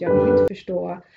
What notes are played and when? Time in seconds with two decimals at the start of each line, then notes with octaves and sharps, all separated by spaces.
0.06 F#2 D3 G3 B4
0.30 B4